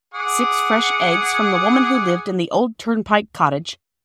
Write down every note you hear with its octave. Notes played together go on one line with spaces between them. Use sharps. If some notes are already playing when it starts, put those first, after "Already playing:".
G#4 F#5 D6